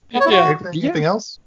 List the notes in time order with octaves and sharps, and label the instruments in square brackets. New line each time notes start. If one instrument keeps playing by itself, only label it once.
[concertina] B3
C#5
E4
F#4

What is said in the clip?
Yeah. Anything, Yeah. anything else?